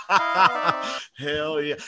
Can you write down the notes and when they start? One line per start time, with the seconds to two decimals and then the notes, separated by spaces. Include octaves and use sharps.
0.19 E4 D#5 F5
0.37 B3
0.49 F5
0.54 D#4 D5 E5
0.72 C4